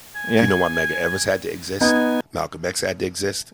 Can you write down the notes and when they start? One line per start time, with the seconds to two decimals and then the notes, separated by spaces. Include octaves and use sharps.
0.16 G#5
1.81 B3 D#4 G#5